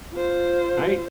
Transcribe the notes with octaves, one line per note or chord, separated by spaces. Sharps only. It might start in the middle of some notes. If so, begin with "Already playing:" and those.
F4 C5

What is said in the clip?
Right.